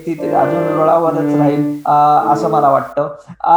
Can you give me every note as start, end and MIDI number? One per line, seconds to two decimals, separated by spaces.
0.19 0.93 43
0.19 0.93 62
0.19 0.93 65
0.19 0.93 70
0.19 0.93 72
0.19 0.93 74
1.07 1.77 50
1.07 1.77 62
2.21 2.64 51
2.21 2.64 57
2.21 2.64 63
2.21 2.64 64
2.21 2.64 69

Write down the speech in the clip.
ती अजून रुळावरच राहील असं मला वाटतं.